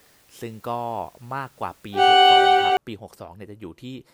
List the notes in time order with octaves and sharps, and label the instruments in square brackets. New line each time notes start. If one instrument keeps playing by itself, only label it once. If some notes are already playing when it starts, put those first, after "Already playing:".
[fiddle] G4 F#5